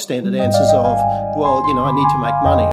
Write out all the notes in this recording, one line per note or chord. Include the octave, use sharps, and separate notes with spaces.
G3
G#2 D#5 G5
D5 F5
G#1
D#5 G5
G#1 F5 G#5
G#2
G#1
G1 G#5 C6
G1 G#5 C6
D3 B5 D6
D3 G#5 C6
G1 F5 G#5
F2 D#5 G5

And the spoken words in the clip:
standard answers of, well, you know, I need to make money.